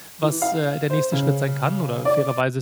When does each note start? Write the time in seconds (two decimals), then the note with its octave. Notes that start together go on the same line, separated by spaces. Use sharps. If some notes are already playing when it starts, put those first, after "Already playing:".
0.23 E3
0.42 F5
0.90 C5
1.12 C#3
2.05 D5